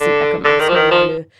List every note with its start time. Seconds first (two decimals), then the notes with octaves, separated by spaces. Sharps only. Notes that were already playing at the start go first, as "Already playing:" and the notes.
Already playing: D3
0.44 D3
0.60 D#3
0.69 F3
0.76 D#3
0.91 F3